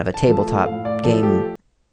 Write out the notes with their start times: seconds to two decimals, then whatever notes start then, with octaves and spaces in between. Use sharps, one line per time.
0.14 A5
0.27 F3 A3
0.66 A2 F5
0.85 D5
1.04 F3 A3 A4
1.23 G4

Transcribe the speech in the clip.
of a tabletop game